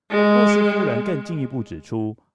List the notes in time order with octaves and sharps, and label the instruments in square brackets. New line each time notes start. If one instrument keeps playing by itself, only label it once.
[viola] G#3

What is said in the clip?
洛斯夫人更进一步指出，